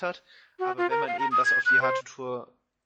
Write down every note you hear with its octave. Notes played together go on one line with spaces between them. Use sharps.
F#4
F4
A#4
F5
A#5
D#6
G#6
F#6
C5